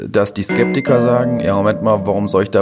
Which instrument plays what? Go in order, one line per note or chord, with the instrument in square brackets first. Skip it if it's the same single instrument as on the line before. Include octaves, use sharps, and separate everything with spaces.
[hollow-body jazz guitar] F#3 D#4 B4 [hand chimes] C7
[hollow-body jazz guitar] E2 A#3 [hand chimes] D5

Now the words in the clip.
dass die Skeptiker sagen, ja Moment mal, warum soll ich da